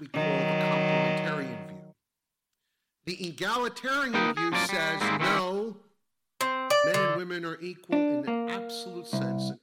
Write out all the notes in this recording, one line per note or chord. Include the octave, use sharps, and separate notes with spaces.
D#3 F#3
A#3 D#4 A#4 B4 D#5 G5
G#4
F#2 F3 A#3 F#4 D5
G3
G#2 G3 G#3 A#3 C4 E4
D#3 E3 C4 C#4 E4
C4
D5
D3
D4
A#3
C2